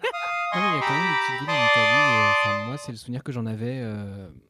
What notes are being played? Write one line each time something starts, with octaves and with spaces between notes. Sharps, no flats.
F5 D#6
D#5 G#5 C6 C#6 D#6
G4 A#5 B5 D6 E6
D5 A5 C6 D6 D#6